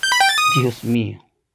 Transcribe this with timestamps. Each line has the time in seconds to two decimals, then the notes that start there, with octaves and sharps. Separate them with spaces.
0.03 G6
0.12 B5
0.20 G5
0.29 A6
0.38 D#6